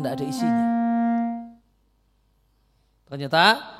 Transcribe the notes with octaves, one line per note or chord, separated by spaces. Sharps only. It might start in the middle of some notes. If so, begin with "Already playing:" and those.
Already playing: C4
A#3